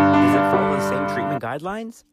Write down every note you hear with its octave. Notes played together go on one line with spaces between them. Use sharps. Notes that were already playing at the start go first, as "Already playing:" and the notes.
Already playing: G2 D3 D4
D4
G2
G3